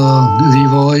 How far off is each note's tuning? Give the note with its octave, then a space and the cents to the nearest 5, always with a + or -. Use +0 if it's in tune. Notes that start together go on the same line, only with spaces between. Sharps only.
A4 +5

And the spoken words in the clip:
vývoj,